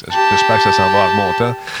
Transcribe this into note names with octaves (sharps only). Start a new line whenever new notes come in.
G4 A5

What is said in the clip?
J'espère que ça s'en va en remontant.